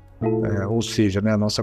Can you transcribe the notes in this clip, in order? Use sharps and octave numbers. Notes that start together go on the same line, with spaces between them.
A#2 A3 E4 F4 A4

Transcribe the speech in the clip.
É, ou seja, né, a nossa